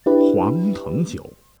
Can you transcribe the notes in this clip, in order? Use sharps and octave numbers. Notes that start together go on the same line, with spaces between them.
D4 E4 G4 B4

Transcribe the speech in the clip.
黄藤酒，